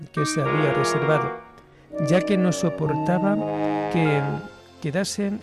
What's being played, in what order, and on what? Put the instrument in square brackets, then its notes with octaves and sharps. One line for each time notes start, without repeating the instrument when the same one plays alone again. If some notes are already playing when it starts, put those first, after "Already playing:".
[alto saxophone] D#4 [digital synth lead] D6
[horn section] G2 G#3 C#5 [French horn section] E3 F4 [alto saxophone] A#4
[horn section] A#3 F#4
[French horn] F#2 [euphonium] D#4 [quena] D5
[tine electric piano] D#3 [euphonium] D#4 [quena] A5
[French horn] G#2 [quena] G#5
[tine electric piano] F6